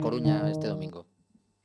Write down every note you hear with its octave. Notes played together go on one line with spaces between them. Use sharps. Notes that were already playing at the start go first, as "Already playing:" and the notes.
Already playing: D#3
D#3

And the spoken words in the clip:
Coruña este domingo